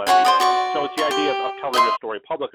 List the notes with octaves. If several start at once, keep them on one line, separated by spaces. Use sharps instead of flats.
F#4 C#5 F#5 G#5
C5 D5 D#6
F#4 D5 C#6
F4 C#6
G4
D#5 E5 G5 C6